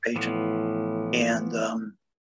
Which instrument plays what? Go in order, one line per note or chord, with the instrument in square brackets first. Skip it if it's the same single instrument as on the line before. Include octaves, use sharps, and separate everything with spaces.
[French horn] A2 [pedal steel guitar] E3 F3 B3